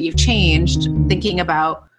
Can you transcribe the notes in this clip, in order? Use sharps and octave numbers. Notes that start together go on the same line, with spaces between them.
D2
D2
C3
D#3
D2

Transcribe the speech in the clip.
you've changed thinking about